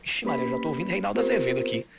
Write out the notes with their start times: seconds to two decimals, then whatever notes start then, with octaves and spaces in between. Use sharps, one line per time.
0.25 A#3 C#4 G4 B4 B5 B6
1.15 B3 C4 F4 G4 A#4 C5